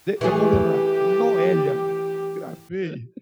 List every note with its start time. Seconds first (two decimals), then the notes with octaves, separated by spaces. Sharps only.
0.21 E3 A3 G4 G#4